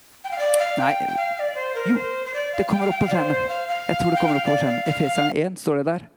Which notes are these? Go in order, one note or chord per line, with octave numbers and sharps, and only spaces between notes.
G5
F5
D5
F5
G5
G5
F5
F5
D5
C5
A#4
C5
C5
D5
F5
G5
F5
G5
F5
D5
C5
F5
F5
G5
F5
D5
F5
F5
F5